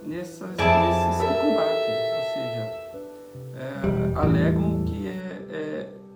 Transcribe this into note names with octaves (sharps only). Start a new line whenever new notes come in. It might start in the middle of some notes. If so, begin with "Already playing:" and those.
F2 E4 G#4 D5 A5
A4 A#4 E5
E1 G3
E2 A2 E3 G3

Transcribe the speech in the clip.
nessas, nesses que combatem, ou seja, é, alegam que é, é,